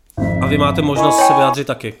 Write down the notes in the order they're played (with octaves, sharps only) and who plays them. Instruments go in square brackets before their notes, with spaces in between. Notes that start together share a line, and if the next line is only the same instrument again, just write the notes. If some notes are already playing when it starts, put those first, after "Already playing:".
[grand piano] G#1 F2 [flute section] E5
[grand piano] E4 A#4 D#5 [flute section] G#5 B5 C#6
[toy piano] C#5 G5